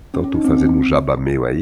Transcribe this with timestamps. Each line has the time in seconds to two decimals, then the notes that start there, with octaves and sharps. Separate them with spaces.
0.14 C#4
0.24 C#4
0.34 D#4
0.45 C4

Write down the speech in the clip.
Então estou fazendo um jabá meu aí.